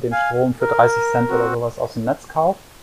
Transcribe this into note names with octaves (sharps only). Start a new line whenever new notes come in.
F5 G#5
A#4
C4 F#4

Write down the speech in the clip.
den Strom für 30 Cent oder sowas aus dem Netz kauft.